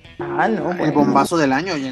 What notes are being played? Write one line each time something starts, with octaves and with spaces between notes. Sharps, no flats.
F4
G#3 A3 C#4 D4 F#4